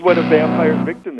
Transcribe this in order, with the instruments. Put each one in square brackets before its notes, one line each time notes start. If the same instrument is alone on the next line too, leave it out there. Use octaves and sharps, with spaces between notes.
[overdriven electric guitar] F#2 B2